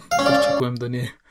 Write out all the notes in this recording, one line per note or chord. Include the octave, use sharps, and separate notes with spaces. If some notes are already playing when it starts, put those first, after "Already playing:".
F5
C#4
D5